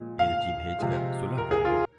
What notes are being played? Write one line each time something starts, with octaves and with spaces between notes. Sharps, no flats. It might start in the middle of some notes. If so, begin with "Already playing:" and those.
Already playing: A#2 F3 G#3
F5
C3 F3 G#3
A#4
G#4
F4